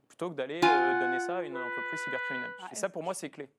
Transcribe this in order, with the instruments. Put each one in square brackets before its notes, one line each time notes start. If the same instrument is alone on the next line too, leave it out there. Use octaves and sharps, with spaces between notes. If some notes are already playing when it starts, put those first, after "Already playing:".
[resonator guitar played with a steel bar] F4 G#5 [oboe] F#5
[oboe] B4